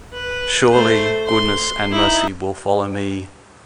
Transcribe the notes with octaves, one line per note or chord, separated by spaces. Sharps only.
B4
A3 C5
C6
D#4 E4